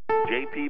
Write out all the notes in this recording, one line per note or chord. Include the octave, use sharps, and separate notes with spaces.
A4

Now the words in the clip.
J.P.